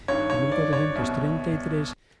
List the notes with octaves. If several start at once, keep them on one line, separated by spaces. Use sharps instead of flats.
G2 D#3 C#5
C#5
D5
C#5
C2 B2